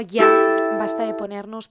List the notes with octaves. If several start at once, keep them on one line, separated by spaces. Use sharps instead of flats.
E4 G4 A4 E6